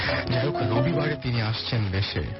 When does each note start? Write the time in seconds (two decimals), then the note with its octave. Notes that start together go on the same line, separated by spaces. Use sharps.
0.09 C3 D5
0.26 F3
0.32 E5
0.42 F3
0.55 F5
0.60 C3
0.76 C3 D5
0.93 F3 E5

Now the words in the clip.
যাই হোক, রবিবারে তিনি আসছেন দেশে